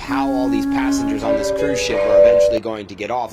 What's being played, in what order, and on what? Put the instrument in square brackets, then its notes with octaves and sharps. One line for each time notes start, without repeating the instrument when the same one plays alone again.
[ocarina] C#4
[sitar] G#3
G2 C#3 G3
[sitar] G#4 [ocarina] B4
[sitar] F#2 A2 D3